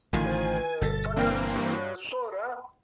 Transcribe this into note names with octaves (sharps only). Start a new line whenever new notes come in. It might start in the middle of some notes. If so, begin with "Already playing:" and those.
A1 A2 D3 D#3 F4 G#5
G1 B2 A4 A6
E3 A#3 C4 D4 A#4 G5
G2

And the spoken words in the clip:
E, fakat e, sonra